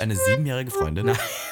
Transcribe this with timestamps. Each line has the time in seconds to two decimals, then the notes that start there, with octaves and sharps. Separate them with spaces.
0.17 C5
0.74 G4
1.03 G4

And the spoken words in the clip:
eine siebenjährige Freundin? Nein,